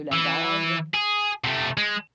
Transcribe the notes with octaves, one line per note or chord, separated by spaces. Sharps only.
E3
G#4
C3 A3
G#3